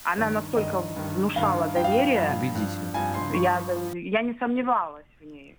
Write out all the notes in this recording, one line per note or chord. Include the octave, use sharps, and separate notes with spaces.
G2 D#3 C#5
G2 D#3 D#5
G2 D#3
G2 D#3 F5
G2 F3 G5
F5
G5
G2 F3
G2 F3
G2 F3 G#5
C6
G2 F3 C#6
F3